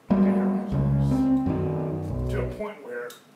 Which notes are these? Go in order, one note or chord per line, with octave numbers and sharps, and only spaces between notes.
F#3 G3 A#3
C#2 C#3
C4
F#2 D#3
B1